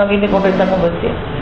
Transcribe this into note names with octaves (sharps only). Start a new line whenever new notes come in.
F#3 A#3 D4 C5 E5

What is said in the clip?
alguém vem conversar com você.